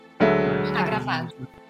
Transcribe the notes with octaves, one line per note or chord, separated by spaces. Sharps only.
D2 D3 F#3 G#3 E5